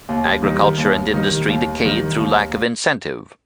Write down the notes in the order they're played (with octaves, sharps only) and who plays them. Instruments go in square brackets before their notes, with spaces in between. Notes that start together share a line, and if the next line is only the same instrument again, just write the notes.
[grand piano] D#2
D#3 G3
D#2
D#3 G3
D#2
D#3 G3
D#2